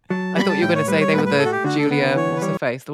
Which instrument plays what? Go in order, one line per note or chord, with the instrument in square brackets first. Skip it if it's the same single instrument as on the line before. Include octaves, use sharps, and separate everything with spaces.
[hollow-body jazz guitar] F#3 [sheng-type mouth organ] A5
[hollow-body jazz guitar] G3 [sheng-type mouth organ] B5
[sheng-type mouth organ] A5
[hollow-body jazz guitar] A2 [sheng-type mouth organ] G5
[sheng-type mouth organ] C#5
[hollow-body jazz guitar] G3 [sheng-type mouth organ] B4
[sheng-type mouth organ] C#5
[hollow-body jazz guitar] A2 [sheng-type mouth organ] B4
[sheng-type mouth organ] B4
[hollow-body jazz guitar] A3 [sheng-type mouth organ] A4
[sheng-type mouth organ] F#4
G4
[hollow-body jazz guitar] D3 [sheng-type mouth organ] F#4
[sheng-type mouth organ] A4
[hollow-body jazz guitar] B3 [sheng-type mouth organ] B4
[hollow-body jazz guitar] E3 [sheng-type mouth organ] C#5
[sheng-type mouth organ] B4
[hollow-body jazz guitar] G3 [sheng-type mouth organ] C#5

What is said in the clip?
I thought you were going to say they were the Julia, what's her face, the